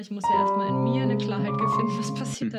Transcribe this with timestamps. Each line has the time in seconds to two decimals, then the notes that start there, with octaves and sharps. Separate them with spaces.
0.24 A#5
0.34 G3 B5
0.68 C3
1.04 G#3
1.38 C#3
1.48 D6
1.61 C#6
1.72 G#3 C6
2.08 C#3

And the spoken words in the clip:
Ich muss ja erstmal in mir eine Klarheit finden, was passiert hm.